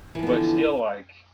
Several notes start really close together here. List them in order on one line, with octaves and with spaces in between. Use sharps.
E3 F3 B3 D3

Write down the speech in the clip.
But still like